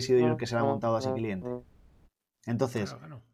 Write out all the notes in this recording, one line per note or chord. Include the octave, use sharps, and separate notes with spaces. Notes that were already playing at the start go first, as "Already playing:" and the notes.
D#3
C#3
C3
B2